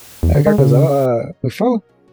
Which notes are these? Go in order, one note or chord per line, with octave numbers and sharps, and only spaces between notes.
E2
D3
G#3
C#3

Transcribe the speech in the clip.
é aquela coisa, a, como é fala?